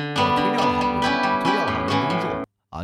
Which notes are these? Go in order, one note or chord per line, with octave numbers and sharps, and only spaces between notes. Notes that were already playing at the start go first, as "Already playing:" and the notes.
Already playing: D3
G3 B3 D4
D3
G3 B3 D4
G3
C#4 E4 G4 B4
G3
C#4 E4 G4 B4
A2
E3 A3 C#4 F#4
A2